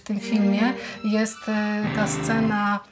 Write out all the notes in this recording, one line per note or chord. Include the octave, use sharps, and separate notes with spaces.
G3 A#3 C7
E6
D6 E6 F#6
D#2 C3 E6
C6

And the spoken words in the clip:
tym filmie jest ta scena